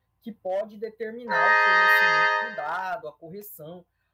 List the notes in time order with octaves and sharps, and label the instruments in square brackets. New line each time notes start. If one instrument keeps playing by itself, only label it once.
[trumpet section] G#4 C5 D#5 A5 A#5